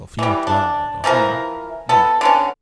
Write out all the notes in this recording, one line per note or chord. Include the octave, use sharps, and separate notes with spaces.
E3 G3
D4
E3 F3 A4 A#4
B3 A4
D3 B3 C#4